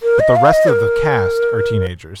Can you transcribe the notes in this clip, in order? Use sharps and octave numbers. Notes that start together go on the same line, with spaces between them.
A#4
D#5
F5
D#5
A#4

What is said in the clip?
but the rest of the cast are teenagers.